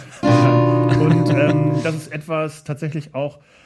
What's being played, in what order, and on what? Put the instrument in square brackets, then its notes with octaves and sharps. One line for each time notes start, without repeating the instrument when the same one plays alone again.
[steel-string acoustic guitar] B2 D#3 D4 F4